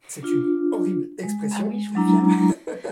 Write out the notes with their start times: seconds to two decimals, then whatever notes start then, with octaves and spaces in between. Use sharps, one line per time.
0.23 D4 F4
1.24 G#3
1.95 F#3 G#3 D4 E4 A#5